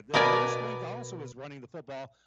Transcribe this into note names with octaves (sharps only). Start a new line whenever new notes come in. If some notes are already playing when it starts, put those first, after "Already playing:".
B2 B3 A#4 D5 G#5